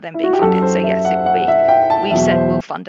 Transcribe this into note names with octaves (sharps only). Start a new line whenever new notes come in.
E4
F#4
G4
F#2 F#3 A4
C5
E5
F#5
F#5
E5
G5
A5
E2 B2 F#3 E5
C5